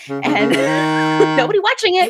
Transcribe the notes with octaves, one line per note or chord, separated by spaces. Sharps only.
C#3
C#3
C#3
C#3
D#3